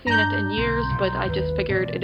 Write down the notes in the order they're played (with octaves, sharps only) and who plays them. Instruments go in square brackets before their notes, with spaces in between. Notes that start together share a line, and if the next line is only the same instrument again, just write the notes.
[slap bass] G2 [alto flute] D4 [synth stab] A#5 G6
[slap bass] B1 D3 C4 [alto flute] C6
[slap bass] B1 G3
[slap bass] D#2 [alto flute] B4
[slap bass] E1 B2 C4 [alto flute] D5